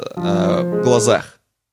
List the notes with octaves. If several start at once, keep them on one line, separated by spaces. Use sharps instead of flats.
F3
C5
G#3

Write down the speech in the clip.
о глазах